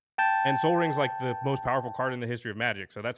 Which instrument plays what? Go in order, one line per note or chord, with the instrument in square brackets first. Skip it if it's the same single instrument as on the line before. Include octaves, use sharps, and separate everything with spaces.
[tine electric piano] G5 A5 G6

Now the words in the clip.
And Sol Ring's like the most powerful card in the history of magic, so that